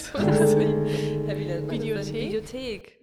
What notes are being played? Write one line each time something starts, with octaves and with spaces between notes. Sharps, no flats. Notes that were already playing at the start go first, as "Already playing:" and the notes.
D3 D#3 G#3 A3 B3